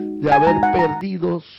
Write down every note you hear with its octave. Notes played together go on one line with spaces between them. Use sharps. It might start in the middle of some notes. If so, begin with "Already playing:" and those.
Already playing: G#3 D#4 F#4
G#5
G#3 D#4 F#4 A#5
F#5
A#5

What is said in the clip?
de haber perdido